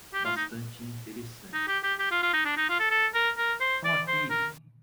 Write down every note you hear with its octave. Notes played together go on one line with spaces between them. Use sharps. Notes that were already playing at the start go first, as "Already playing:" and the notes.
G4
F4
D#4
D#4
G4
G4
G4
F4
F4
D#4
D4
D#4
F4
A4
A4
A#4
A#4
C5
D5
C5
A#4